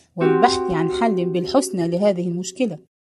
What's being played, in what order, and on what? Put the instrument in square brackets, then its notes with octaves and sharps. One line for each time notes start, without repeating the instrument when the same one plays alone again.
[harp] C4 F#4 G4